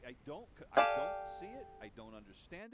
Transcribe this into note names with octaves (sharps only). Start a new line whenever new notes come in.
G4 A4 D5 F5 G#5